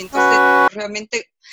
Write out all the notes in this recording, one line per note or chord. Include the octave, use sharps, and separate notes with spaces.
C#4 F#4 B4